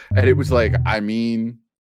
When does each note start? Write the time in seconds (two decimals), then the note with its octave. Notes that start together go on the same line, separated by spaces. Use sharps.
0.11 G2
0.29 D3
0.48 E2
0.68 B2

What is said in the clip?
And it was like, I mean,